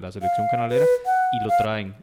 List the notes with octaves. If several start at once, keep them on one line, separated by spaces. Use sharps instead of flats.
F5
B4
F#5
F5